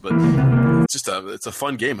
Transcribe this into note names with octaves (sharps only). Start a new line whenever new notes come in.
E3 A#3
C#2 A#3
C3 B3
C#2 A#3
E3